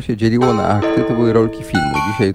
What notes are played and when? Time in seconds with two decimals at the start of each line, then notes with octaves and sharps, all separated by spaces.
0.41 G#4 G5 C6 E6
0.82 E4 A4 D#5
1.75 G5 F#6
1.94 A5 C#6 D7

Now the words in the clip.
się dzieliło na akty, to były rolki filmu. Dzisiaj